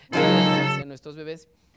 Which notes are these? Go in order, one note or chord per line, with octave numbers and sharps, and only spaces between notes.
C#3 F3 F#3 G#3 A#3 D#4 A4